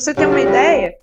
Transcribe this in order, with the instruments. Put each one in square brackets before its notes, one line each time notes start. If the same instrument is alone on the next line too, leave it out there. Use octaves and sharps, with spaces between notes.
[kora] C#3 F#3 A3 [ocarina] G4
[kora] F4 D#5
G3 B4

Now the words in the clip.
você ter uma ideia,